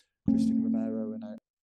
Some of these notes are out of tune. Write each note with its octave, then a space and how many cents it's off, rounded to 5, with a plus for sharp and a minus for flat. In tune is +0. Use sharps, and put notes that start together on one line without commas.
A3 +45 C4 +45